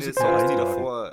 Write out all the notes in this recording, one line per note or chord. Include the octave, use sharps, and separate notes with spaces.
F4 B4 C5 G#5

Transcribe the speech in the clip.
Songs, die Musical-Einlagen. davor